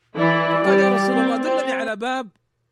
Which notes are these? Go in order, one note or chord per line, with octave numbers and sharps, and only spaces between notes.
E3 E4 D5
G3 G4
C4
C4